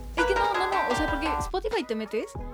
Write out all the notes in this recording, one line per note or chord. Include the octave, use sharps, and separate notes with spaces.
A#3 B4
G3 A#4
D3 G#4
D3 G4
A#3 G4
G3
D3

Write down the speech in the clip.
Es que no, no, no, o sea, porque Spotify te metes